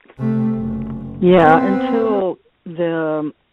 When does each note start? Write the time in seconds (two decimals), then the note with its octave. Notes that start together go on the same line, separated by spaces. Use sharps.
0.19 C3 A3
0.56 F#1
1.43 B3 C4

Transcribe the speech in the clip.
Yeah, until the